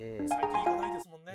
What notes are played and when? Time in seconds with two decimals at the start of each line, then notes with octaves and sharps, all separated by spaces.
0.19 D4
0.31 F5 G#5
0.43 G#4 G5 A#5
0.54 G#5 C6
0.66 F4 F5 G#5
0.83 A#5